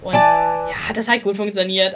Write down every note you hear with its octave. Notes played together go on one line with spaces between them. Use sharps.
E3 D5 A5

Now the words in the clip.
Und ja, das hat gut funktioniert.